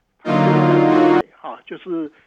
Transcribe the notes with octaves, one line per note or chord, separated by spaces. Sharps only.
D3 F#3 A#3 D#4 F4
F#4